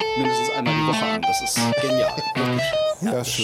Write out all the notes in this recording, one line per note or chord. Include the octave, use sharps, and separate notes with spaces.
A4
A4
D#3
A3
G5
A#2
D5
D#5
A5
B2
E5
D#5